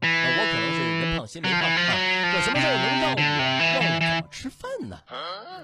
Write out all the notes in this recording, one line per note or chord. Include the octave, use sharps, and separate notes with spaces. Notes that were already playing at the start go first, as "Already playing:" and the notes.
E3
F#3
F3
E3
F3
F#3
F3
C3
D3
C3
E3
E3
E3